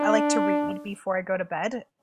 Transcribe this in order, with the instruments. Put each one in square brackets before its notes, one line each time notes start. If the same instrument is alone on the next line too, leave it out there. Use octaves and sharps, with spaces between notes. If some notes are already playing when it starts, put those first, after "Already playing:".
Already playing: [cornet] D4